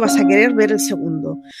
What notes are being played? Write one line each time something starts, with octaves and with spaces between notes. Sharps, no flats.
C#4 F5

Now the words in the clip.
vas a querer ver el segundo.